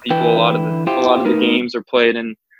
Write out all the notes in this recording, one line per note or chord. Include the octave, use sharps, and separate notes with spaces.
D3 E3 E4 B4 G5
E4 F4 G4 C5
A3 D#4 A#4 B4